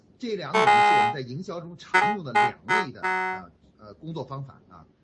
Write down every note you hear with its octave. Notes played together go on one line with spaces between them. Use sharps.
A3
G#3
F#3
G#3
G#3
F#3
F#3